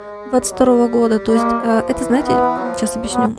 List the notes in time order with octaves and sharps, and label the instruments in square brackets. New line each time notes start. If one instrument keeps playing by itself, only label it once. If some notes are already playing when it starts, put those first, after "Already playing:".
Already playing: [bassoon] G#3
G3
F#3
G3
[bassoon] G3 [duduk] A#3
[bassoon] G#3
G3
F3
E3
D#3
[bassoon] E3 [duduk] B3
[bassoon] F#3
F3
G3
[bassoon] F#3 [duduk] B3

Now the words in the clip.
22 года. То есть а, это, знаете, сейчас объясню.